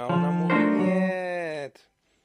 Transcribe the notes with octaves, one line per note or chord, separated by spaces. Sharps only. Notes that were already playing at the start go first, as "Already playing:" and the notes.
F3
A3 D4 D#4 F#4 A#4 C5
F#3 C#5